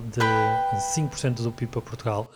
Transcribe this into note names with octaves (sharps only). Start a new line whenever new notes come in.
B4 G5 B5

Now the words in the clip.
de 5% do PIB para Portugal